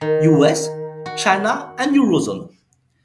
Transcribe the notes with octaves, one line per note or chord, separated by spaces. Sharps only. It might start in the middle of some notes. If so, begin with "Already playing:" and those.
D#3
F#4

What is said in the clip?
U.S., China, and eurozone.